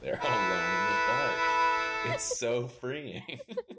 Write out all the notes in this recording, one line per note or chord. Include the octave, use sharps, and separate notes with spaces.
E4 A4 B4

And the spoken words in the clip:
there alone in the dark. It's so freeing.